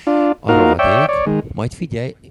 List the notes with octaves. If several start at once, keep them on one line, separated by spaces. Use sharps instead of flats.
D4 F4
A#3 D#4 F4 F#4 A#4 F5
C#5 D5 E5 G5
C#5 D5
D#3 G#3